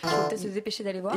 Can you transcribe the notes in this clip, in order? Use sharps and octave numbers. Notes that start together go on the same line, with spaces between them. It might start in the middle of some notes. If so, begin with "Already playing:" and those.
D3 E3 F4